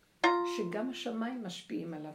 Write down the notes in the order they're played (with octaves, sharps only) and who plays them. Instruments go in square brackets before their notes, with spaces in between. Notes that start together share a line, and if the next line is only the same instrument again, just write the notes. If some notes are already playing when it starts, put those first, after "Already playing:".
[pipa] F4 A#5